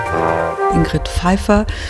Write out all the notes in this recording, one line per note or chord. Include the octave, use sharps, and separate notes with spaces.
E2
G4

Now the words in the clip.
Ingrid Pfeiffer,